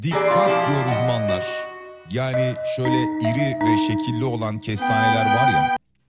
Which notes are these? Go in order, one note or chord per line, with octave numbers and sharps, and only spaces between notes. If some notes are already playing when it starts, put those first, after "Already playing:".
E3 A#3 G4 G#4 D5
G3 F4
F3 E4 G4
D#5 F#5
F#4
D#5
D#4
E5
D#4
B3 G5